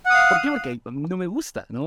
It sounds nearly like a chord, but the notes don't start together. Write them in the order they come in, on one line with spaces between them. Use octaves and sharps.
F#5 D#6 F5